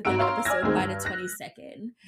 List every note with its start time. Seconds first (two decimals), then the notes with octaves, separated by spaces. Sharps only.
0.05 G#1 F#4 A#5 E6 D7
0.19 C#5 F5 A#5 C6
0.45 D5 G#5 E6 F6 G#6 A#6
0.62 D2 D#3 G#3 C4
0.77 G2
1.05 F#6 A#6